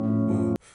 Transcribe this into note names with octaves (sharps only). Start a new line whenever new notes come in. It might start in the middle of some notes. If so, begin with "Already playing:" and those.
Already playing: A2 F3 C#4
F3